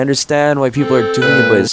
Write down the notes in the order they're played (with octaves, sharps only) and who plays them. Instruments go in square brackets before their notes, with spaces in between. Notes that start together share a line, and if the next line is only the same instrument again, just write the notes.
[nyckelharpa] C4 A4
[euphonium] A#2 [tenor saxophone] B4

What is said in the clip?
understand why people are doing it, but it's